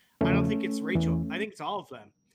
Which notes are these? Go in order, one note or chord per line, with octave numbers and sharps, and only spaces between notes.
E2 C#3 F3 A3 C#4
E2 E3